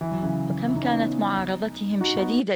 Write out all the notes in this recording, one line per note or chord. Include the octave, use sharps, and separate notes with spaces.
E3
F#3
C#3 E3
E4
D#4
C#4
B3 D#4
D#4 F#4
B3 D#4